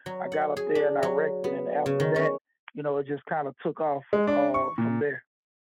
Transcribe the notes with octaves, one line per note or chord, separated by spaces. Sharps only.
F#3
F#5
G#4
D4
F#3
B3
C#3
D#3
C#4
G#3
D4
C#6
A#2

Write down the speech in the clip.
I got up there and I wrecked it. And after that, you know, it just kind of took off uh, from there.